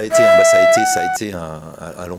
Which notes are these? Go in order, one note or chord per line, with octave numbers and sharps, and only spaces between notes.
E5
F#5